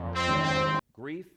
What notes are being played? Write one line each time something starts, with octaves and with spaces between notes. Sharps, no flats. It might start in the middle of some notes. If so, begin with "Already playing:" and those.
Already playing: F2
C4
D#3 G#3 C#4
C4